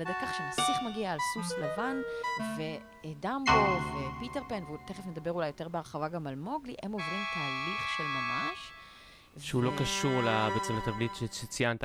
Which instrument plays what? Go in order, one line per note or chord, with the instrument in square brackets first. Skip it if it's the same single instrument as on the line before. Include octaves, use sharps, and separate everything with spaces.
[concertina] F#4 A5
[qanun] F#5 [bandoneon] D6
[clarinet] B5
F3
B4
D#5
A#4
B5
A3
[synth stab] D2 C3 F#4 C6 C7
[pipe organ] E5 G#5 C#6 D6
[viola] G3 B5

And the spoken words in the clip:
ידי כך שנסיך מגיע על סוס לבן, ודמבו ופיטר פן, ותכף נדבר אולי יותר בהרחבה גם על מוגלי, הם עוברים תהליך של ממש. שהוא לא קשור ל- בעצם לתבנית ש- שציינת